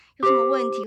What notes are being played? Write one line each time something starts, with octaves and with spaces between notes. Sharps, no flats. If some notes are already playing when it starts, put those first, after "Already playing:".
G4 C5 D6